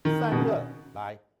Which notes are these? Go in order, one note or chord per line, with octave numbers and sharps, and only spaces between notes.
D#3
B2
C#3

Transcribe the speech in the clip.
散热来，